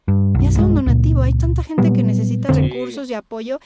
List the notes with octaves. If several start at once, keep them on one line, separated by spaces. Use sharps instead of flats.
G2
B1 F#2
B1 G2 G#3
C#2 A#2
A#2 F#3 G3 B3
F1 D3 C4